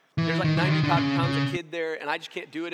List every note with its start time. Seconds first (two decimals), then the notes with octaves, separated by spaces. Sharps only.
0.18 E3
0.44 D#3
0.57 E3
0.64 D3
0.70 D#3
0.84 D3
0.97 C#3
1.23 C#3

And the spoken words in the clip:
there's like 90 pounds of kid there, and I just can't do it.